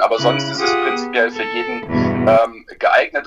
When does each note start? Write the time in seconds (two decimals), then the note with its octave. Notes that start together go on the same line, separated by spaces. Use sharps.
0.16 C#3 E4 F#6
0.57 F4 G4 G#4 F#5 D#6
0.93 B3
1.34 A4
1.87 E2 G2 B2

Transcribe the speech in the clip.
Aber sonst ist es prinzipiell für jeden geeignet.